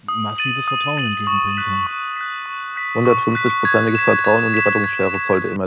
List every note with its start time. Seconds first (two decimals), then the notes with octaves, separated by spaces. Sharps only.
0.08 D#6
0.38 A6 D#7 F#7
0.68 D#6
0.97 A6 D#7 F#7
1.27 C#6
1.57 F#6 B6
1.87 C#6
2.16 F#6 B6
2.46 C#6
2.76 F#6 B6
3.05 C#6
3.35 F#6 B6
3.65 G#6
3.95 B6 E7
4.25 G#6
4.54 B6 E7
4.84 G#6
5.14 B6 E7